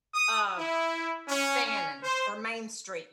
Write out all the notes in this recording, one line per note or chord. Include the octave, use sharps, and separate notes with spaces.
D#6
E4
C#4
C#4
C5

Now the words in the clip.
uh, Fannin or Main Street.